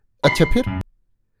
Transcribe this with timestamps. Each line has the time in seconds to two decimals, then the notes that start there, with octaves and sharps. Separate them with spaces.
0.24 B5 C7
0.66 F#2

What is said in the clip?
अच्छा फिर?